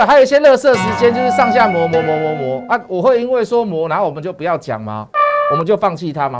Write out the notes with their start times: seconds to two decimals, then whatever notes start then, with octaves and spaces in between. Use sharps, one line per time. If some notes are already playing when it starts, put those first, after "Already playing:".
0.74 F#3 A#5
0.88 G2
1.12 F#5
1.93 B3 F5
5.14 D5